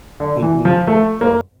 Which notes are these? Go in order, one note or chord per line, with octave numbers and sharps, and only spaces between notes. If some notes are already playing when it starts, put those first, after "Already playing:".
D3
E3
F3
A3
A#3